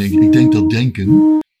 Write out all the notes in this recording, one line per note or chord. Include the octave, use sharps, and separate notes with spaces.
D#4
D#4